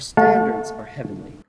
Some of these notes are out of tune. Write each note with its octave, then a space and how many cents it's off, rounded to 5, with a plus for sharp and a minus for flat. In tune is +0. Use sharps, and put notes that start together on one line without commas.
A3 +0 F#5 -45 A5 -10